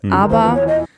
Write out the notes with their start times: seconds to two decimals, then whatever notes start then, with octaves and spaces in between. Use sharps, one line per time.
0.13 D3
0.22 D#3
0.30 E2 E3 C5
0.41 F3 B4
0.46 E2 E3
0.55 C#5
0.63 E3 D#5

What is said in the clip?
Mhm. Aber